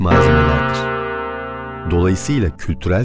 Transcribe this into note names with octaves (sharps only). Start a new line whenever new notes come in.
C3 A#3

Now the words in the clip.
malzemelerdir. Dolayısıyla kültürel